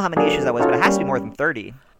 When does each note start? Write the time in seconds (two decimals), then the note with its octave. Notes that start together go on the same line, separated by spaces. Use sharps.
0.16 D#3 F#3 A#3 D4 G#4 A4
0.60 C#4 D#4 F4 F#4 A4 C#5
0.85 G3 A#3 C#4